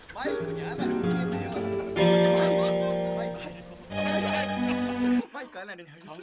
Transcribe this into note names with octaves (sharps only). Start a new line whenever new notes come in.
C4 D4 G4 G#4 A#4 C#5
E3
G3 A#3 C4 D4 D#4 F#4
B2 F3 C#4 G#4 F5
E2 G2 B3 C4 G4 A5
A3 E4 G4 D5
F3 G3 A#3 F4
G2 D#5 G#5
B3